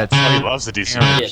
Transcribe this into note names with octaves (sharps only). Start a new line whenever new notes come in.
C#3
C#3